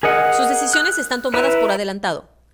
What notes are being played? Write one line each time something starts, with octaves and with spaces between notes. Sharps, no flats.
G#4 A#4 D#5 F#5
F#6
E4 B4 A#5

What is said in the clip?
Sus decisiones están tomadas por adelantado.